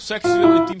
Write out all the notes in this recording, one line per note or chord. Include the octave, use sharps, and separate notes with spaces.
F4
E4